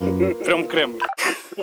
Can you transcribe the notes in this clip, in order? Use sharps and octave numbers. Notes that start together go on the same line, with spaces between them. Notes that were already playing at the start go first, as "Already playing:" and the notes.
Already playing: F#2 A#3 F4 B4 F5
A#3 F4 B4 F5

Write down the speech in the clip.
Прям Кремль.